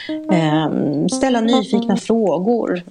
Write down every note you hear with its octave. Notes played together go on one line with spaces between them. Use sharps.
D#4
D#4
C4
C#4
C4
A#3